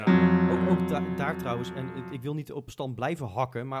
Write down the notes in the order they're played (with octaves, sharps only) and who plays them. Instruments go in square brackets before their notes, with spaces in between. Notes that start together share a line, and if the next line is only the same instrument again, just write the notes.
[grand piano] F2 F#3